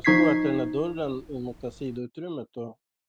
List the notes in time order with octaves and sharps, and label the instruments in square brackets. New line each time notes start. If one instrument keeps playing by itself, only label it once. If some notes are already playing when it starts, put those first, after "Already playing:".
[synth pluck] F3 D#4 C#6 G#6 B6 C7